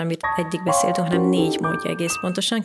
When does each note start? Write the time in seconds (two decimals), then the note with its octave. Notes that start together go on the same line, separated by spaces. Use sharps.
0.23 A5 C#6 D#6 G#6 A#6
0.67 C#5 F5 G5 C6 C#6
1.12 C#4 F#4 A#4
1.36 D#4 G4 A4
1.64 D6 G6
2.07 D#6 E7